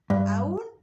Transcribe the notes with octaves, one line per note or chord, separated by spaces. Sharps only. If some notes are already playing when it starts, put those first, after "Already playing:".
G2